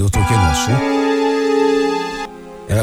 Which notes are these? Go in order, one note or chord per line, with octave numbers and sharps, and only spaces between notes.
B3 G5 G#5 B5 D6 F6
C#4 G#4 A4 C#5 D#5 A5